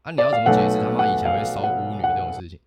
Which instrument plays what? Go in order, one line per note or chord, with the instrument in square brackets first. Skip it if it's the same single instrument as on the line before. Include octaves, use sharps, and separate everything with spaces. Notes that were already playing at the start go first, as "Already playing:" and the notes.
[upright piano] D5
F5
B1 B2 A3 F#5
F#5
F5
F#5
F#5